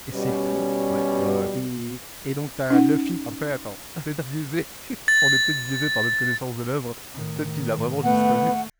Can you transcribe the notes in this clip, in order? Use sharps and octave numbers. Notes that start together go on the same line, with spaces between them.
B2 G3 C#4
C#4 D#4 F#5
A6
A2 D#3
A3 B3 F#5